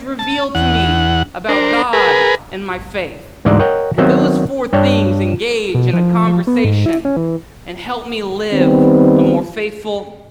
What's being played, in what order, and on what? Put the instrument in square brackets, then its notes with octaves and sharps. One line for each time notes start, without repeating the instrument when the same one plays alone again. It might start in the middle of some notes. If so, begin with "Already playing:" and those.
[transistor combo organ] A5
E2 F#5
D4 A#4 C5
G#4 A#4 B4
[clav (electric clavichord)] D2 G#2 E3 D5 D#5 A#5
A#4 C#5 D#5 F#5 G5
D#3 F#3 B3 C4 E5
G2 D4 C#5 D5 G5
[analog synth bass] B2
F3
F3
B3
G#2
E4
C#4
E3
[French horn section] D#3 G3 B3 C4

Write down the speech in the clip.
reveal to me about God and my faith? And those four things engage in a conversation and help me live a more faithful